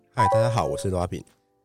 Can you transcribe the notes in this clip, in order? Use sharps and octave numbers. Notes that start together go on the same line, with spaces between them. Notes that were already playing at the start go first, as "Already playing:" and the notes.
B5
G5
C#5